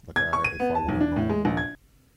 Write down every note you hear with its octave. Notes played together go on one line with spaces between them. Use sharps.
G#6
C#6
D#7
B3
A5
B1
D4
A2
G#3
A#1
G#6